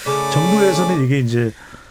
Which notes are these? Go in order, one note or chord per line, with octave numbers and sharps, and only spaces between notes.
C#3 A3 C#4 D5 D6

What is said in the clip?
정부에서는 이게 이제